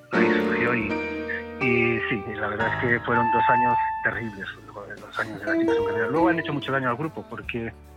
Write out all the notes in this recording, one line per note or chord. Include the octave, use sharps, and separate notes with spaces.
F3 F#3 A3 A#3 D4 F4
A#3 D#4 D7
G4 D6 E7
G#1 A#5 G#6
A5
E4
A#4
E4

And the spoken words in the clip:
ahí surgió y, y sí, la verdad es que fueron dos años terribles, los años de las chicas en carrera. Luego han hecho mucho daño al grupo porque,